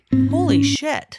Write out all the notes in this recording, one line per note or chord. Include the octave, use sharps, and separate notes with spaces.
G#2 C4
C#4
C#4